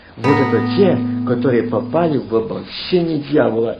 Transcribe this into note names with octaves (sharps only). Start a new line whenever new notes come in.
A2 B3 A#4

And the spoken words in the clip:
Вот это те, которые попали в обольщение дьявола.